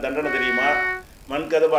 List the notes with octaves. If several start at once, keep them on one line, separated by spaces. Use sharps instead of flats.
F#4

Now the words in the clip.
தண்டனை தெரியுமா? மண் கதவு